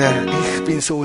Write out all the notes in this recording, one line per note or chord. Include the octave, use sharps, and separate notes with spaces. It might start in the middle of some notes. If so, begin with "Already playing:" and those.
F#2 C#3 F#3 A#3 D#4
F#4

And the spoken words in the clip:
er, ich bin so